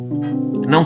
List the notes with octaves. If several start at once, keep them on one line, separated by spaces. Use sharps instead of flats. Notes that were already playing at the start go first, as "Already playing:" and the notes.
Already playing: B2
D3
C4
G#3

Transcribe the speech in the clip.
Não